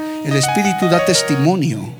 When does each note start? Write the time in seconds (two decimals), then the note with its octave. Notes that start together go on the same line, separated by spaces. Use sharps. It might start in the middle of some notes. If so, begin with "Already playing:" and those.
Already playing: D#4
0.31 D#5
0.43 F#5
0.48 G#5
0.65 F#5
0.82 D#5
0.94 D#5
0.99 C#5
1.15 A#4